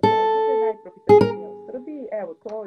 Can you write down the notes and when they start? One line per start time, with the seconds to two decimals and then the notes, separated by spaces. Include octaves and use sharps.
0.03 A4
1.09 G#4
1.21 A#4